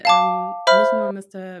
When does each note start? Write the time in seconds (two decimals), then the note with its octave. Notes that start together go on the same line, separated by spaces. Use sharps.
0.05 F5 A5 D6
0.67 C5 E5 B5 F6